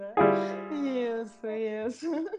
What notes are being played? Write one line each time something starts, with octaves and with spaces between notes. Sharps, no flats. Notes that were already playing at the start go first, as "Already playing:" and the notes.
G3 E4 F4 G#4